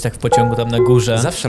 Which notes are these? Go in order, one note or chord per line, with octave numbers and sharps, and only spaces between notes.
B4 G#5
F#4